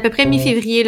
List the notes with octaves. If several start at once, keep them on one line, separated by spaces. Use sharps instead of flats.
C3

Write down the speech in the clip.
peu près mi-février.